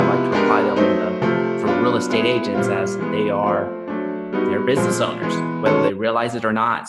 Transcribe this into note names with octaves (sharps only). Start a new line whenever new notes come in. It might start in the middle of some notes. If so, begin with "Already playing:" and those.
Already playing: C3 F3 G#3 B3 E4
G#3 B3 D4 G4 A#4
F#3 A3 C4 D#4
C3 F3 A3
F#3 B3 D4 F4
G#3 B3 E4 G#4
A#2 G3 C4 F4
E3 G#3 B3
F3 A3 C4
F#3 A3 D4
G3 B3 D#4 F#4
A#2 F3 G#3 C4
E3 G#3 B3
D#3 G#3 C#4 F#4 A4